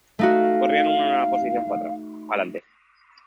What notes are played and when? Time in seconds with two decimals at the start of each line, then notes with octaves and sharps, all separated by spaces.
0.19 A3 D#4 F#4 F5